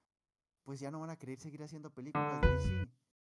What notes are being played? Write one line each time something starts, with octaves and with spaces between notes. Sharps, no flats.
D3
E2 C#3 B4
F#2